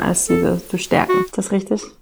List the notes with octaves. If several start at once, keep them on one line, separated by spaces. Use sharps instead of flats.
A4
F#4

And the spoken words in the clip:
als diese zu stärken. Ist das richtig?